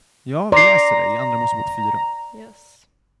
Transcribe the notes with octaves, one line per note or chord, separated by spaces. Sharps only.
D5 A#5 C6 C7